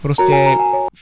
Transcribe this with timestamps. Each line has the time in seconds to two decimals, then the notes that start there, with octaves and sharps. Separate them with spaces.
0.18 F#4 A#4 C#5 A#5
0.32 G#5
0.46 A#5
0.60 G#5
0.73 C#5